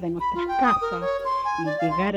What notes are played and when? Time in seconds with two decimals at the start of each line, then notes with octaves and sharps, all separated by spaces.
0.20 B5
0.35 F4
0.48 G5
0.65 D#6
0.81 A#4
1.01 C#5
1.25 C6
1.45 G#5
1.66 D5
1.79 F5
1.91 C6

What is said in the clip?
de nuestras casas y llegar